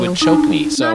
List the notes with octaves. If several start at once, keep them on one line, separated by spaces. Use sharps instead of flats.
D4 D#4 G#5